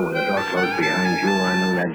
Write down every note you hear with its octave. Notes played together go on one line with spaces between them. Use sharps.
G5
A5
F#5
G5
G#5
A5
G#5
A5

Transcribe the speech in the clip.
with the door closed behind you. I knew that